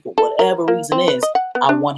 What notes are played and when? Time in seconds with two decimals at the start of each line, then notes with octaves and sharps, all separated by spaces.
0.18 A4
0.39 A#4
0.68 A#3
0.92 C4
1.08 B4
1.23 D#5
1.35 F#5
1.55 B3
1.69 D4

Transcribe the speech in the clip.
for whatever reason is, I want